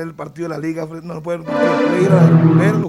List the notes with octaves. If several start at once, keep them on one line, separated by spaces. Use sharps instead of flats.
A#3 C4 D4 B4 D5
B2 D#3 E3